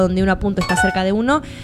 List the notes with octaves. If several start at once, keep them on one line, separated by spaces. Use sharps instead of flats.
C#6
A5
F#5